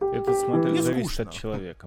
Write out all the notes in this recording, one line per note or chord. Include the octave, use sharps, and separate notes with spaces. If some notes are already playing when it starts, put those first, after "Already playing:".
G4
G4
E3